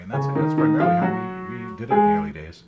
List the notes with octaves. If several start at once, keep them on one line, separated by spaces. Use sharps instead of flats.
C#3 C#4
D#3 D#4
D#3 D#4
F3 F4
F#3 F#4
G#3 G#4